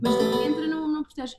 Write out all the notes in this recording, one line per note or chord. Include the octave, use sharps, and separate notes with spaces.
A1 B3
A3
B3